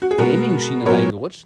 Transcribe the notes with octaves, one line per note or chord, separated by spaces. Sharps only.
F#4
G#4
B2 G#3 B3 F#4 A#4
A#2 F#3 B3 A#4 C#5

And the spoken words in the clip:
Gaming-Schiene reingerutscht.